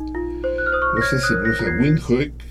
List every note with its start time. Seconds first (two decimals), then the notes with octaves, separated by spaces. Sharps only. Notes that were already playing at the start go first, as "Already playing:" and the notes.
Already playing: D#4
0.15 F4
0.44 C5
0.58 F#6
0.66 F6
0.72 C5 D#6
0.82 C#6 F6
0.97 A#6
1.01 C#5 F6 G#6
1.23 D#6 F#6
1.31 A#4
1.45 F#6 A#6
1.59 F4
1.67 G#6 C7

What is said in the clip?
No sé si pronuncia Windhoek